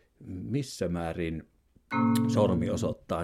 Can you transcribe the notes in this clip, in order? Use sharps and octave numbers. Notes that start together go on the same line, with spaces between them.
A2 C3 A#3 C#4 F#6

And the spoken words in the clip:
missä määrin sormi osoittaa